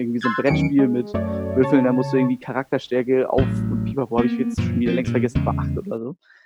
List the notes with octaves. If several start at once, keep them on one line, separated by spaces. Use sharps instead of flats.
C6 E6 F#6 G#6 A6
E2 D#3 F#3 C#4 C#7 D7
G#3
F#2 A3 C#5 D5
C#3 C#5 A5
A1 A2 F#3
A#3 B3
F#2 A#2 E3 F3
F3 A#3 C4
G2 A#2
E2 C#3 G#3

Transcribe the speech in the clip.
Irgendwie so ein Brettspiel mit Würfeln, da musst du irgendwie Charakterstärke auf und Pipapo habe ich jetzt schon wieder längst vergessen, ich war acht oder so.